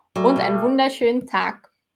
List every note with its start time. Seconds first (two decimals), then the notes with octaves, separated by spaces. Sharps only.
0.16 F#3 G3 A3
0.29 G3 A3
0.36 B2
0.42 G3 A3